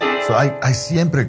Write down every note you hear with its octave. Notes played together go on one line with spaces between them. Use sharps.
C4 D4 E4 G#4 A4 D5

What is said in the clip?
So, hay, hay siempre